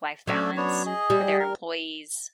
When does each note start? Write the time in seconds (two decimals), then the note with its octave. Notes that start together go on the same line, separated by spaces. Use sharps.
0.27 F#3 A3 C#4 D4
0.57 B3 D4 C#5
0.86 G#4 D#5
1.10 G3
1.40 A#4